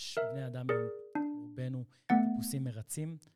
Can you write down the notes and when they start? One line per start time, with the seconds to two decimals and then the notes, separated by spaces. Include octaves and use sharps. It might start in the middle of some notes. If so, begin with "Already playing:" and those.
0.17 A#4 E5
0.69 G#4 A#4 D5
1.15 D4
2.09 A3 B3 F#5 A6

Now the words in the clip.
בני אדם הם רובנו טיפוסים מרצים.